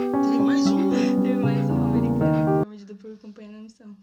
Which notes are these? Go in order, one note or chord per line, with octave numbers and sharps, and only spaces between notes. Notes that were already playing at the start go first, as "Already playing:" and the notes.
Already playing: B3 G4
C#4
C#4
G3
B3
G3
C#3
E2
A#3
D#3
G4